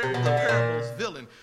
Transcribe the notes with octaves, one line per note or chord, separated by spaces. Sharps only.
C3
B2
D3
A3
A#2